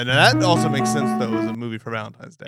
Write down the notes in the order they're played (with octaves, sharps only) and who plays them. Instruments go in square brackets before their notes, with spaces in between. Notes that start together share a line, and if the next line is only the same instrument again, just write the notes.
[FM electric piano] B2
[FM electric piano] B2 [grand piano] D#4
[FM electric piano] A3 [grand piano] F#4
[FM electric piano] A3 [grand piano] F#4
[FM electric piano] A3 [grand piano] F#4
[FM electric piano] A3
[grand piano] E4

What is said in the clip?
And that also makes sense though as a movie for Valentine's Day.